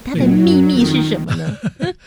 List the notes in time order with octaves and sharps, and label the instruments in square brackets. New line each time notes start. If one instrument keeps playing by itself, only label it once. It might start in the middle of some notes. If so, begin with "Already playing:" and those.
[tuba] A#2 [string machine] F#3
[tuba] F#2
[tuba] F2 [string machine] D#3